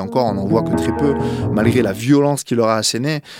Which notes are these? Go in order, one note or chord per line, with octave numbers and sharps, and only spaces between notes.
A#3
E1
E3
E2
A#3
E1
A#1
A#1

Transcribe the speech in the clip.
encore on n'en voit que très peu, malgré la violence qui leur a asséné,